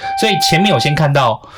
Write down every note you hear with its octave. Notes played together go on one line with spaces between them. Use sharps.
G5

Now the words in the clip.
所以前面我先看到，